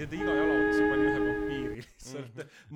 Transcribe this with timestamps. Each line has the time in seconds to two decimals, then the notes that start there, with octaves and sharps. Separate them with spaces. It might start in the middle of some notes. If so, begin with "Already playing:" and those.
0.16 D#4 G#4